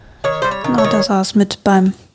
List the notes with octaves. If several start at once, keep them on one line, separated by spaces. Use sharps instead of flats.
D#3 C#5
G3 C5
C#5
D#3
C#5
D#3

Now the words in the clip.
Genau, der saß mit beim,